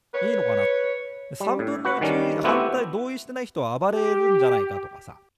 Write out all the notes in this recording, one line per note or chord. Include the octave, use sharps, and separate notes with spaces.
B4 C#5
G3
A2
F#4 B4 F#5
D#3 G3 C#4 D4
A3 B3 C4 E4 F#4 G4
G4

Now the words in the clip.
いいのかな 3分の1反対同意してない人は暴れるんじゃないかとかさ、